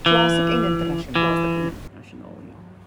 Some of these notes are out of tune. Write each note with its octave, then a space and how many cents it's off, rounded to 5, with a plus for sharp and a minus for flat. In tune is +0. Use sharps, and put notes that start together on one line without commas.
E3 +35
E3 +30